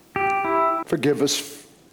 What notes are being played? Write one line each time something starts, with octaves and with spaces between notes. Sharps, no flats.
G4
E4